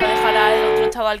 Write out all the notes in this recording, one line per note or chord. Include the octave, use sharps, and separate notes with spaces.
F#4 A4